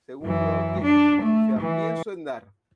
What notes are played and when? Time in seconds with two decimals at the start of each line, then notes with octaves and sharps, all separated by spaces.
0.22 F#2 E3
0.82 D4
1.23 A3
1.60 E3